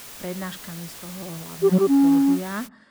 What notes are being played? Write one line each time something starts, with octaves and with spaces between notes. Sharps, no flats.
G4
F#3
G4
C#4